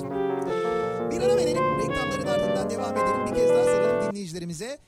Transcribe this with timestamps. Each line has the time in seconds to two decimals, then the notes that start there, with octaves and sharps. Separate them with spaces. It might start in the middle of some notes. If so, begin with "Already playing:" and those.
Already playing: C#3 F#3
0.11 C#3 G4
0.29 F#3
0.47 F3 A4
0.65 A#3
0.83 A#2
1.00 A#2
1.18 D2 B4
1.36 F3
1.54 D2 C5
1.72 C#3
1.89 D#3 C#5
2.07 G2
2.25 F#3 D5
2.43 G2
2.61 G#3
2.78 C4
2.95 G#3 C5
3.14 B2
3.31 E3 B4
3.49 D4
3.67 D4
3.85 A3